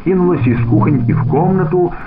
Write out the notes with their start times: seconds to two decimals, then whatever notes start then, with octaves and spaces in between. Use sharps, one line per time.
0.06 A#3
0.24 C#4
0.41 A#2
0.58 A#2
0.75 G3
0.92 A#3
1.09 D#3
1.26 D#3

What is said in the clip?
кинулась из кухоньки в комнату,